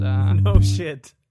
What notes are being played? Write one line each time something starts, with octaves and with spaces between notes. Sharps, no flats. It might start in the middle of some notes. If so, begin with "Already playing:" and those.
Already playing: G2
G2